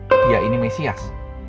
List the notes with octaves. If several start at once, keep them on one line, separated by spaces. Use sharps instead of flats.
C5